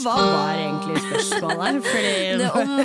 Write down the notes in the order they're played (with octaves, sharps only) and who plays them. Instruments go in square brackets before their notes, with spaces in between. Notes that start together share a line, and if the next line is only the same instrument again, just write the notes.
[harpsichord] G3 A#4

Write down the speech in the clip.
Hva var egentlig spørsmålet? Fordi Det om,